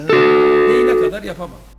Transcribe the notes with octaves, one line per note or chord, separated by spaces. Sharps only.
F#4 A4